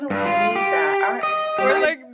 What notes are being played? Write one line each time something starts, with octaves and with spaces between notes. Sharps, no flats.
G2
F4
G4
D#5
G4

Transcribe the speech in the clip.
don't need that. I or My... like